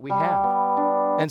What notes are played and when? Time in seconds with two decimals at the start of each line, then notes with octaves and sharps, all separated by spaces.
0.10 G3
0.44 B3
0.77 D4